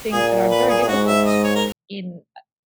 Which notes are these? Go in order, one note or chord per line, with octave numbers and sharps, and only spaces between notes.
A#2 G#4
B4
G#4
G#4
G#2 F#4
E5
D#5
C#5
A#4